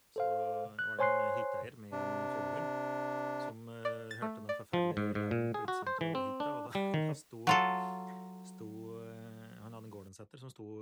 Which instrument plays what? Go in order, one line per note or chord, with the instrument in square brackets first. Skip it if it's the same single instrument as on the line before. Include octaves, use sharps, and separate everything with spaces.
[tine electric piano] A4 C5 F5
F#6
C5 C#5 G#5 C6 F#6 C7
[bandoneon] C3 D4
[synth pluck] D5
A6
A3
D5
[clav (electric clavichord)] F3
G#2
G#2
A#2
G#4
F#4
C5
E3
C4
D4
G3
D#3
[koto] F#3 F4 A4